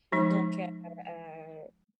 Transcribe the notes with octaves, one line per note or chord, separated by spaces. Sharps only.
F3 G#3 D#4